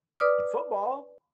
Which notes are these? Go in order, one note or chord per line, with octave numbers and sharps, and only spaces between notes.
B4 D5 D6 D#6 F6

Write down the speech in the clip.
football,